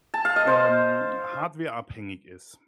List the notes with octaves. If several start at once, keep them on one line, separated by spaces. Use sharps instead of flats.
A5
F5
D#5
C5